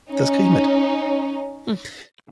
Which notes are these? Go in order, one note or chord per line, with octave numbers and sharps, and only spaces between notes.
C#4 D#4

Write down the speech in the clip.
das kriege ich mit. Hm.